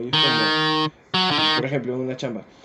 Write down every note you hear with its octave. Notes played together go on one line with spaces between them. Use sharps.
D#3
F#3
D3
D#3